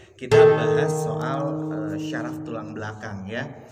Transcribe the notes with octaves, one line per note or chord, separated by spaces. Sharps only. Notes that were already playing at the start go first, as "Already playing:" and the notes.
D#3 A4